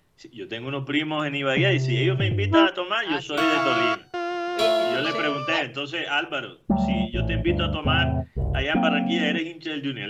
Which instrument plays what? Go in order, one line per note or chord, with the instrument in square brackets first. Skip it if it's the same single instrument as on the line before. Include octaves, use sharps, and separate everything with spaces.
[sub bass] C3
G#2
G2
[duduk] E4
[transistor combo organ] E4 F5 C#6 [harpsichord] F#5
[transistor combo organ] F4
[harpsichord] A3 E4 C#5
[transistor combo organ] D5
[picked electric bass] D2 F#3 G3 A3
A#1 A2 E3
D2 G2
E2 A2 C3
F#1 C2
F#3 A#3 C4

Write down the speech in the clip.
Yo tengo unos primos en Ibagué y si ellos me invitan a tomar, yo ah, soy de Tolima. y yo le pregunté, entonces Álvaro, si yo te invito a tomar allá en Barranquilla, ¿eres hincha del Junior?